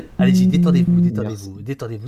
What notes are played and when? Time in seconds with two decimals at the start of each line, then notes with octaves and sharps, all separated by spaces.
0.19 F#3
0.54 F3
0.87 F3